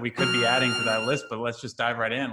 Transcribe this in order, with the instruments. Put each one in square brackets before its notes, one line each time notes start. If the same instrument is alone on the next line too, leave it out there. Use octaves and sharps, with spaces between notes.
[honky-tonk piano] B2 F#3 [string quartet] F6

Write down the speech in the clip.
we could be adding to that list, but let's just dive right in.